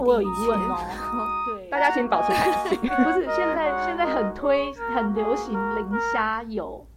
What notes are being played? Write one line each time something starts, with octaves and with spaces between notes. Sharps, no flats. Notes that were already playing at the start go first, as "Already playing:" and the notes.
G#3 D#4 F#4 A#5 D#6
A#5 D#6
A#3 F#4 F#5 A#5
D#5 G#5
C#5 F#5
G#3 D#4 F#4 A#4 D#5
C#5 F#5
A#4 D#5
G#4 C#5
A#3 F#4 A#4
G#4
A#4
A#4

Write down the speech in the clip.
那我有疑问哦， 对，大家请保持 弹性。不是现在现在很推很流行磷虾油。